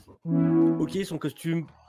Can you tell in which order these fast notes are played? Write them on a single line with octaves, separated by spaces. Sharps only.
E3 E4 C#4 B3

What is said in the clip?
ok, son costume,